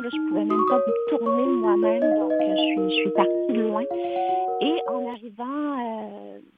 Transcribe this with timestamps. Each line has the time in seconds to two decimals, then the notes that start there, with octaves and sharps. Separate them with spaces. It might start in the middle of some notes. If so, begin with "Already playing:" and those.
Already playing: F6
0.13 D#4
0.31 D#4
0.50 F#4 D#6
0.59 C#6
0.68 C#5 D#6
0.88 A#4
1.07 A#4
1.26 C#5 C#6
1.45 F4
1.64 F4
1.83 C#5
2.02 D#4 D#5
2.11 F5
2.21 B4
2.30 D#5
2.39 D#4 F5
2.49 D#5
2.58 D#4 F5
2.77 A#4
2.97 A#4
3.15 F4 D#5
3.35 F4
3.53 G#4
3.72 C#5
3.91 F4 F5
4.04 F5
4.10 C#5
4.16 F#5
4.29 F#4 F#5
4.48 A#4
4.67 A#4
4.86 C#5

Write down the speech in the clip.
Là, je pouvais même pas me tourner moi-même. Donc, je suis, je suis partie de loin. Et en arrivant,